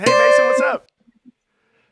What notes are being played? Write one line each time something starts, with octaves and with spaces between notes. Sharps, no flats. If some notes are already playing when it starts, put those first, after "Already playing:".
C5 D5